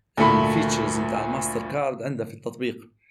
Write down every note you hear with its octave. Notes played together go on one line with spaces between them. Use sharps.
D2 A#2 A3 B5